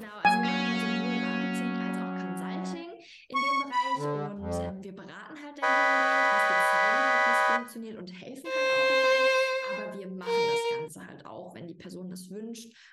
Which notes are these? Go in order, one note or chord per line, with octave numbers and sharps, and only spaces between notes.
F#3 A#3 G#5
C#4 C#5
C#6
B5
D3
F2
B4 C#5 D#5 G5 B5
C5
A#4